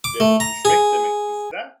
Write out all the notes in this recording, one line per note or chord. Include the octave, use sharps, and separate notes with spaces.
D6
A3
A#5
G#4